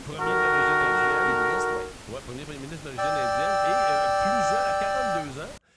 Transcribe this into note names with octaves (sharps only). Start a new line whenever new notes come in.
D#3 F#4 A4 A#4
D5 G5 E6